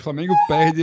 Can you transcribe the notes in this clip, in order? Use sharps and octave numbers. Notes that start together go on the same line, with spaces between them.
G#5
A#5
G#5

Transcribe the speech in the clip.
Flamengo perde,